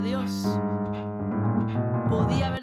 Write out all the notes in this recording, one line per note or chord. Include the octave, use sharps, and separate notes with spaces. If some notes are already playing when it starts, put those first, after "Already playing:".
Already playing: G2
G#2
G2
A2
A#2
A2
B2
A#2
F2
E2
F2